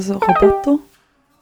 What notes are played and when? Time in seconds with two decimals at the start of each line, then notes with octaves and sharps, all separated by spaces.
0.22 A4
0.29 G5
0.35 D#5
0.42 G4